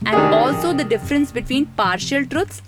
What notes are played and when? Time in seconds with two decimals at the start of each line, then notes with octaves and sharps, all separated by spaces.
0.12 D#3 D4 G4 G#4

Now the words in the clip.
and also the difference between partial truths